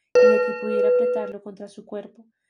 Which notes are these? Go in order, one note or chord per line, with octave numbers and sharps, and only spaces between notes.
B4